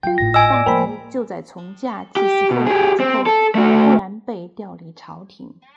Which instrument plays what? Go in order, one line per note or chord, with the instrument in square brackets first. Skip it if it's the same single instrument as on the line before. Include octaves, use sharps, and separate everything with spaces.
[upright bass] F#3 [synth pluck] F4 G5
[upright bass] G#1 [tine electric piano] A2 A#6
[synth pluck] D#5 [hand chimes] G#5 E6
[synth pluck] D5
[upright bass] F3 A#3 [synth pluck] A#4 C5 B5 [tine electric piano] G5
[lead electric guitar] G4
B2
G4 G#4
C4
A4
A3 F#4